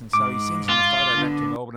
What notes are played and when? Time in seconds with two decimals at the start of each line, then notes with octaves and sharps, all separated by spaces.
0.13 G#2 D6
0.69 F4
1.14 D3 B3